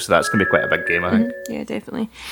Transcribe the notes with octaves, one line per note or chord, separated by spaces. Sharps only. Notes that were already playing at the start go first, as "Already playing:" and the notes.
G#4 B4 D5 E6
G#6
A6
F#4 A4 C#5 G#6
G#6
F#4 B4 D5 G#6
A6
A6
F#4 C#5